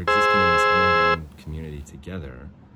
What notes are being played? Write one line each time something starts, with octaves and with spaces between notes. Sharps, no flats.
G#4 C5 E6